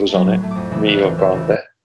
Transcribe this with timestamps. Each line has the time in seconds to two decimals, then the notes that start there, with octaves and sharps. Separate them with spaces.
0.09 F#3 A3
0.25 A2
0.41 F#3 A3
0.51 F2 D6 D#6
0.71 C#3 E3 E6
0.87 F2 F#6
1.02 C#3 E3 F6
1.18 F2 E6
1.33 C#3 E3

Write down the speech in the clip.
us on it, me, you, and Brandy,